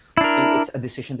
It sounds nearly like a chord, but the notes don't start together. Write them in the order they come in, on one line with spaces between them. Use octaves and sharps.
E4 D4 A#4